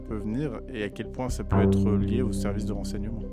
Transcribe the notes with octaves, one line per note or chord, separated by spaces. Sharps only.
G2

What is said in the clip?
peut venir et à quel point ça peut être lié aux services de renseignement.